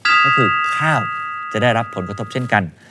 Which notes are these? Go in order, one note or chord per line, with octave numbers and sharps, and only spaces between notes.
D#6 F6 G#6 B6 E7 F7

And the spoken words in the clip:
ก็คือข้าวจะได้รับผลกระทบเช่นกัน